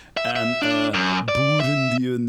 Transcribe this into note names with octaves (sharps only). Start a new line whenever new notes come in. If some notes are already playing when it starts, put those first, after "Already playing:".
E5
E5
D4
F#2
D5
E5